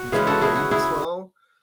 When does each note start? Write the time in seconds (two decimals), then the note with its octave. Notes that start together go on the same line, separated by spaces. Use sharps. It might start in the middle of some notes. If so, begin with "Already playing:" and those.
Already playing: F#4
0.12 C#3 E3 G#3 C#4 G#4 B4
0.27 F#4 A4
0.41 E4 G#4
0.56 F#4
0.71 E4 G#4